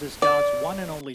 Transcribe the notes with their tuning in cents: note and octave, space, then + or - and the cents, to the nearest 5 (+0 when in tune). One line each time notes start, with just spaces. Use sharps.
D5 -20